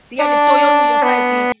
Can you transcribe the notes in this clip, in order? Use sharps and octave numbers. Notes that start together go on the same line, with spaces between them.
D4
B3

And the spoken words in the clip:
Tía, yo estoy orgullosa de ti.